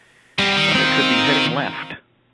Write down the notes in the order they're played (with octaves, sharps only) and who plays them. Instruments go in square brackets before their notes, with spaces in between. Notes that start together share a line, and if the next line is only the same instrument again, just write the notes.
[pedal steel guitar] G3 [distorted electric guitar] B3 C4
[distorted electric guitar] D#3
[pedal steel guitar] C4 F4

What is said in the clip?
when they could be heading left.